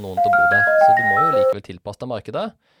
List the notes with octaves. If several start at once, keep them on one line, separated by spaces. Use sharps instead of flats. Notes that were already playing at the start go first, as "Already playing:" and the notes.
F5
F6
G#6
D#5
G5
A#6
E6
C5